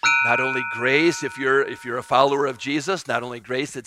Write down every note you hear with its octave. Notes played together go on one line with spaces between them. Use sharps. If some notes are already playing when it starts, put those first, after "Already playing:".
A#5 E6 F#6 D7 D#7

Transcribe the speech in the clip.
not only grace if you're if you're a follower of jesus not only grace that